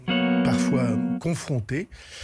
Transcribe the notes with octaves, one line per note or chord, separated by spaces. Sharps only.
F#3 A#3 B3 C#5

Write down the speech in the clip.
parfois confrontée,